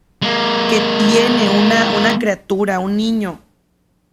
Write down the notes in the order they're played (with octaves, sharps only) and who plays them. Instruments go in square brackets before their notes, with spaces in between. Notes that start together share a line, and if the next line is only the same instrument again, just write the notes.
[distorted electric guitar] G#3 A#3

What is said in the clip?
que tiene una, una criatura, un niño,